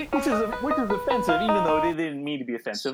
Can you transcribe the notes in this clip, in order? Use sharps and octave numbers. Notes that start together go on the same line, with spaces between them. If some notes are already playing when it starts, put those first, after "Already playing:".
C#4
D#5
B4
D#5
B4
B4
F4
D#4
D#4